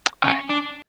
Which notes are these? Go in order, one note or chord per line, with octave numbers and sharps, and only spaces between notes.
C#4
D4